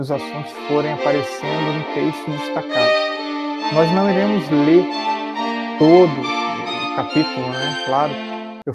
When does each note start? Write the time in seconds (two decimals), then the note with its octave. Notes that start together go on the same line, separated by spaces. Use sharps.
0.10 A#3 D#4 G4
0.54 A#3 F4 A4
0.97 C4 G4 C5
1.41 A3 C4 D#4 G4 A#4
1.85 D4 F4 A4
2.28 D4 A4 C5
2.73 D4 G4 D#5
3.16 D4 A4
3.60 A3 D#4 A4 A5
4.04 C4 D#4 G4
4.47 D4 F4 A4
4.91 A3 D4 G4 A5
5.35 A#3 D4 G4 A#5
5.78 A#3 D4 F4 A4 C6
6.23 A#3 F4 A4 D6
6.66 D4 F4 A4 D#6
7.10 C4 F4 A4 F6
7.54 C4 F4 A4 G6
7.98 A3 C4 F4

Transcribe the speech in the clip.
os assuntos forem aparecendo no texto destacado. Nós não iremos ler todo o capítulo, né? Claro, eu